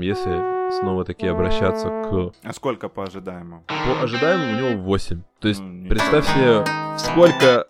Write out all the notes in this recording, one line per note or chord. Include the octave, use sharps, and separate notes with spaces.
F#4
A3
D3 D#3
C4
A3 C#4 D4 E4
D#3 G#3 D#4
D#4
B2 E3
C3 A5
B4 D#5 F5 F#5 G#5 A5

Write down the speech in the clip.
если снова-таки обращаться к... А сколько по ожидаемому? По ожидаемому у него 8. То есть, ну, представь себе, сколько